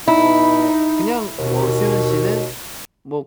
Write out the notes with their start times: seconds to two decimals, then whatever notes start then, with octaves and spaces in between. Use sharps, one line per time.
0.08 D#4 E4
1.39 D#2 B2